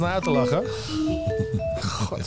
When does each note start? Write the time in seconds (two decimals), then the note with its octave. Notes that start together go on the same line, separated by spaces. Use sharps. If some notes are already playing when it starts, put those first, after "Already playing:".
0.23 B3
0.34 B4
0.62 A4
0.88 D#4
1.06 E5
1.30 A4
1.59 E5